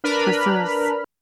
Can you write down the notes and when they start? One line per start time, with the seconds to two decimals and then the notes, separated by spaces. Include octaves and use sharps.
0.04 D4 A#4 B4 B5 F6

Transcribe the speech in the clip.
Precis.